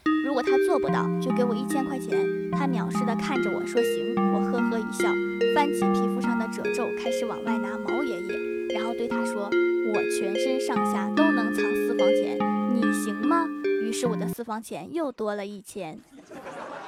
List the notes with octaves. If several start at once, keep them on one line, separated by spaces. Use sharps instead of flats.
D#4
G4
F3
G#3
D#4
G4
F3
G#3
F4
A#4
G3
A#3
F4
A#4
G3
A#3
G#4
C5
A#3
F4
G#4
C5
A#3
F4
G#4
C5
G#3
D4
G#4
C5
G#3
D4
D4
G4
F3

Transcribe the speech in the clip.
如果他做不到，就给我一千块钱。他藐视的看着我说：行。我呵呵一笑，翻起皮肤上的褶皱，开始往外拿毛爷爷，然后对他说。”我全身上下都能藏私房钱，你行吗？于是我的私房钱又多了一千。